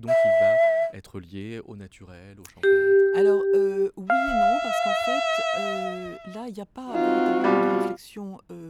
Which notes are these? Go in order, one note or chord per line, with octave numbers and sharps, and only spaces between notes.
E5
G4
E5 F5
C4 D#4 F4 F#4
B2 G3 F4